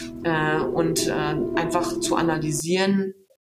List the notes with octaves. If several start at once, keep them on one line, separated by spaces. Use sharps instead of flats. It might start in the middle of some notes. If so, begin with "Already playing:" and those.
Already playing: C#2 B2 E4
C#2 F4
F#4
B2 G4
G4
C#2 E4
F4
B2 E4
E4
C#2 E4
F4
E4
B2 D#4